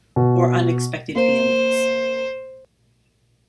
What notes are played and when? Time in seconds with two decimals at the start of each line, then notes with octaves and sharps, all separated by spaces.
0.16 B2
1.15 A#3 C5